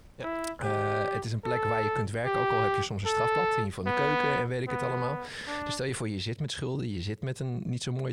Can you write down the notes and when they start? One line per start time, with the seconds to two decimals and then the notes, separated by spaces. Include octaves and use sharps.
0.23 E4
0.64 G4
1.45 A4
2.25 G4
3.06 A4
3.86 B3
4.68 B3
5.47 D4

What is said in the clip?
Ja. Eh, het is een plek waar je kunt werken, ook al heb je soms een strafblad in in de keuken en weet ik het allemaal. Dus stel je voor, je zit met schulden, je zit met een niet zo mooie